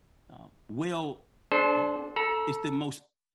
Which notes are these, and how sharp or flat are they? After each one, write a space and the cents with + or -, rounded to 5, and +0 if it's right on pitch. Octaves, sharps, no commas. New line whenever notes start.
D4 -5 A4 -45 C5 -5
A4 +0 A#5 +35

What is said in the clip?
uh, well, uh, it's the most